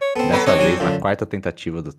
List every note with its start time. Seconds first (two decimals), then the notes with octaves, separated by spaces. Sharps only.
0.01 C#5
0.16 B3 C4 A4
0.32 F#3 A4 B4
0.46 C4 D4 C#5 D#5
0.59 F#3 G#5
0.80 F#2 D3 F4